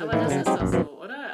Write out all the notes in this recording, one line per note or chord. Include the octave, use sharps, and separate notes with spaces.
A2 D#3 E3 A#3 E4
C#3 F#3
F#3 G#3 C4 D#4 G4 G#4
A#1 F#2
F#2 B2 E3 F3